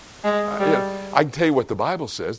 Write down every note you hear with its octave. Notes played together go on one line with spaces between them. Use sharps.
G#3
G3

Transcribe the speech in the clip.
Uh, you know. I can tell you what the Bible says.